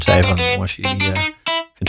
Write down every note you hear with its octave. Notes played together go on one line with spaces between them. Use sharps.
C#4
C4
B3
C4
D4
D#4
E4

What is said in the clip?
moment zei van... jongens, jullie, eh, ik vind